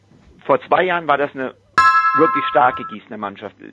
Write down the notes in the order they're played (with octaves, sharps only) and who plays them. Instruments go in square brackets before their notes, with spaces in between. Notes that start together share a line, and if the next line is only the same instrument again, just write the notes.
[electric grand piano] C6 E6 G#6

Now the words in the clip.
Vor zwei Jahren war das eine wirklich starke Gießener Mannschaft.